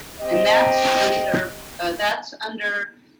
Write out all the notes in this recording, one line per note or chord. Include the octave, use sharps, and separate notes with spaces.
C4 G4 D#5